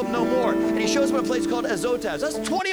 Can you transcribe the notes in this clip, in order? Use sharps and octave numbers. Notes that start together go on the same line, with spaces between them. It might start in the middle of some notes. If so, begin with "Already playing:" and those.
G3 B3
E3
G3
A3 E4
A3
A3 D4
D4
A4
A4
A3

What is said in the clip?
him no more. And he shows him a place called Azotus. That's 20